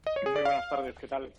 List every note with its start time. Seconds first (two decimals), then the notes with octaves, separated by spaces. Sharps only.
0.07 D#5
0.16 C#5
0.26 G#4
0.36 D5
0.45 F5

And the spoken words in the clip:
Muy buenas tardes, ¿qué tal?